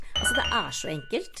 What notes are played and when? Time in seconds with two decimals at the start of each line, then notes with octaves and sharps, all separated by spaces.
0.16 F#7
0.25 F#6
0.35 G7
0.44 F7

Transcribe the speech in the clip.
Ja. Altså det er så enkelt.